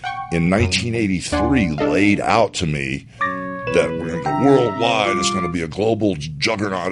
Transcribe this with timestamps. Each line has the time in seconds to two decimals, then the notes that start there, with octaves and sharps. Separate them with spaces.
0.04 F#5 G5 C#6
0.60 F#2 D#7
1.32 D#2 D4 D5 F#5 G#5 C6
1.78 D4 A4 D#5 F5
3.21 F#2 C#5 D6 A6 A#6
3.67 E2 B4 E7
4.26 D3 E5 G5 A#5
4.74 C3
5.05 G3 F4 D6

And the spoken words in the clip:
in 1983, laid out to me that we're going to go worldwide. It's going to be a global juggernaut.